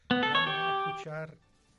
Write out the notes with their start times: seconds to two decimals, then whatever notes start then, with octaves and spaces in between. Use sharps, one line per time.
0.11 B3
0.23 A4
0.35 C#5
0.47 G4